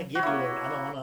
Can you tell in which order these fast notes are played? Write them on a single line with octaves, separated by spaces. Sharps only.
F#4 C#5 E4 A#3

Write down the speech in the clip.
to give you a, I don't want to,